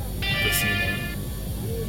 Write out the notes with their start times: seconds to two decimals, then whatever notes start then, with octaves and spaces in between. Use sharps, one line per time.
0.23 G4
0.34 D5
0.45 F4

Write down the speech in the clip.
Y pues sí, ¿no?